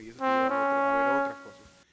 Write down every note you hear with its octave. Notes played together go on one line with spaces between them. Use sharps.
C4
C#4